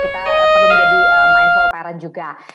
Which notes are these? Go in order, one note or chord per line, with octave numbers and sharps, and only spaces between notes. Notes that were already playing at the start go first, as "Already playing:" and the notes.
Already playing: C#5
D#5
F5